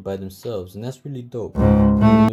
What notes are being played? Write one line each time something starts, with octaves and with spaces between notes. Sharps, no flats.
C#2 G#2
A2 A3